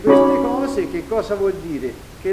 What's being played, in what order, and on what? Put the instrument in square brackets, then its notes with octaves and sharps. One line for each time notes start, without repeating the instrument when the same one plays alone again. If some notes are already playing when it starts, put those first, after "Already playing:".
[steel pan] C#4 D#4 F#4 C#5 B5 D6